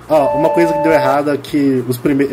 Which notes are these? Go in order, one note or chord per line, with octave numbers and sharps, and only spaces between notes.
D5 A5